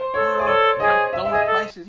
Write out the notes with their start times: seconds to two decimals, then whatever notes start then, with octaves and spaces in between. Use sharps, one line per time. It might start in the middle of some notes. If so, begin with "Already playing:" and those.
Already playing: C5
0.14 A4 C#5
0.39 G#4 D5
0.47 A4 C#5
0.80 G#4 D#5
1.13 E5
1.25 E5
1.29 G#4
1.34 D#5
1.46 A4